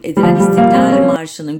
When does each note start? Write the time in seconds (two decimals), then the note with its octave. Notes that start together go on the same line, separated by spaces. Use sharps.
0.17 G3
0.23 F3
0.40 G3
0.58 A#3
0.75 C4
0.92 C#4